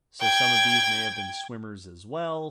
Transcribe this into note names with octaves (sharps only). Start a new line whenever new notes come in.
G5 G#6